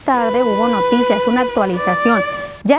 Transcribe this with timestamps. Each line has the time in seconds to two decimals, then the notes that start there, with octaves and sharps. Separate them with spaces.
0.17 B4
1.76 D5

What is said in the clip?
tarde hubo noticias, una actualización. Ya